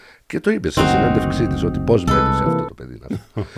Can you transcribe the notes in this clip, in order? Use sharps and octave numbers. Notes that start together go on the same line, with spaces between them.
F#1 D2 D#3 C4 D#4 F#4
C2 G#3 A4 B4
C3 E3 A#3